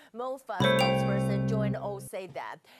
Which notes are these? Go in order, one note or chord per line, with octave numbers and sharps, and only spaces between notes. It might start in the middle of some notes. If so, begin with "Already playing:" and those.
C2 A3 C5 C#5 B5
G5 F7